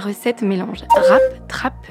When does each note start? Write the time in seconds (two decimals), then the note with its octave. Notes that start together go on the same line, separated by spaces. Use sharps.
0.90 A#5
0.96 D5
1.01 C5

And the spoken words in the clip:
recette mélange rap, trap